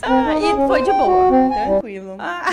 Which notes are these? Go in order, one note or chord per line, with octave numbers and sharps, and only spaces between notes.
C4
D#4
G#4
C#4
C5
G5
F#4
C4
G#5
G3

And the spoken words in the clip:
Ah, e foi de boa. Tranquilo, Ah.